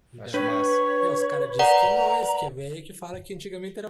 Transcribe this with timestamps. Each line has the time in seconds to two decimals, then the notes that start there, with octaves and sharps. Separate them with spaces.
0.34 D4 B4 C#5
1.59 A#4 D5 F#5 A#5